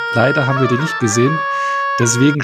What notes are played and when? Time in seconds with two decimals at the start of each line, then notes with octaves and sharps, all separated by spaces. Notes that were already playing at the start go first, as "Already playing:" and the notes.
Already playing: A#4
0.49 C#5
0.56 E5
0.64 D5
0.71 C#5
0.79 A#4
0.87 A4
1.00 G4
1.13 D5
1.26 C#5
2.04 A#4